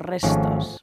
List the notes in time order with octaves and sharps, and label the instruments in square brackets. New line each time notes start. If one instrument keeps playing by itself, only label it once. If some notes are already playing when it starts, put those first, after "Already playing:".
[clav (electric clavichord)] G#1 G#2 F3 A3 C#4